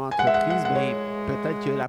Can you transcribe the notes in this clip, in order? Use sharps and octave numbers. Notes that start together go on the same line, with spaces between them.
G#5
G#3 F#5
E5
F#5
F#5
F#5
C#5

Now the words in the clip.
l'entreprise, ben peut-être qu'il y a la